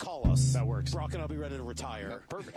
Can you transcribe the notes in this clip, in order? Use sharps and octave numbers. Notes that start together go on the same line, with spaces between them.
D#2 C3